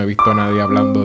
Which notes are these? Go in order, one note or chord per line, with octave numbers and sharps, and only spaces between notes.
D6
C4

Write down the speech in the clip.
he visto a nadie hablando